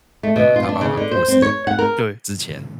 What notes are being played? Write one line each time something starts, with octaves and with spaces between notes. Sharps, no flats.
A3
B2
F4
D4
C#3
D3
C5
C4
C#5
F#5
A#4